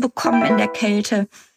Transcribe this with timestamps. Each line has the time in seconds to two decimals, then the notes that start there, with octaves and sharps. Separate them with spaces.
0.25 E4
0.33 G5
0.41 E5
0.50 B4